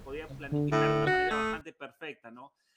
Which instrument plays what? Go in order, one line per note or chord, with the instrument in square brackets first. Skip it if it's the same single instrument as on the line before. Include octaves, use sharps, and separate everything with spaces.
[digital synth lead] D3
[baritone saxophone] A2 [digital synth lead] D3
[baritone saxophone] F#4
[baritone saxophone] A3 [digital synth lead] D#6